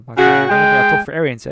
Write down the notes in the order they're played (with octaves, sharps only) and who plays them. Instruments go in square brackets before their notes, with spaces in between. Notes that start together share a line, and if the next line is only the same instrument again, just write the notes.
[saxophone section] C#3 F#4
[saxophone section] G#3 [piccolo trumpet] G5